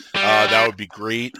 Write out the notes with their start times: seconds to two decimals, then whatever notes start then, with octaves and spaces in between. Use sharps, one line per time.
0.16 G3
0.48 G3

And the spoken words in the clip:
uh, that would be great.